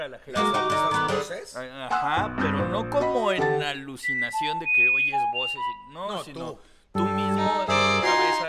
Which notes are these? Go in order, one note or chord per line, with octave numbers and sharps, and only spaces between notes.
G#3 A#3 F#4 D6
D#4 F#4 G4
D3 D#4
D#3 B3
D3 G3 G#4
F#5 G#5 C6 D#6 E6 F#6
B1
G2 C4 D#6 E6 G6
A#1 C5
F#4 D#5 B5
D3 G4 A4 F#5 A5 A6
B6
A5
D#7
G#5
F7
B5
G2 G3 A4
D#4
G2 G#4 A#4 C5 D5 E5
D#4 F4 F#4 G#5 C6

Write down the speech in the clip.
a la gente. Las famosas voces. Ajá, pero no como en alucinación de que oyes voces. y- no, No, sino tú. tú. mismo en tu cabeza